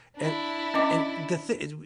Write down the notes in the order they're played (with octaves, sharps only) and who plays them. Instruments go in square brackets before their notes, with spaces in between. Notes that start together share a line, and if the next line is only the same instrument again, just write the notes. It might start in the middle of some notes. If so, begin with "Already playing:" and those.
[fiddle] D4 E4
[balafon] C#4 D#5 D6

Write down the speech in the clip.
And, and the thing,